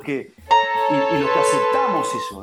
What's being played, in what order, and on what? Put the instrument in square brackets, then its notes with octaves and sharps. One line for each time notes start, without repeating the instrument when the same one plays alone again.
[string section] A4 C#5 [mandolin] A#5
[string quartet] B4 [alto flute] C6